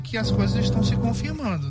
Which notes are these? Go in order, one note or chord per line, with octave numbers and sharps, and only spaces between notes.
B1 G2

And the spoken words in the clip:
que as coisas estão se confirmando